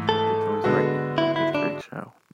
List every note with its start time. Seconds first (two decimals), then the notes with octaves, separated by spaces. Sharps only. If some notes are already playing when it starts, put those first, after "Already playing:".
Already playing: G#2 E3 A3
0.09 A4
0.64 D3 G#3 B3 F#4
1.18 E4
1.36 E4
1.55 D4